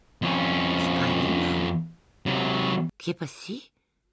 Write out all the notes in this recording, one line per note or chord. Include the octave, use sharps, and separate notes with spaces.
F2 C#4
C3 F#3